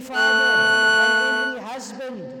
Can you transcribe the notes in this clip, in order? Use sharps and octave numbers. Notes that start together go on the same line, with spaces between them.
A3 F#6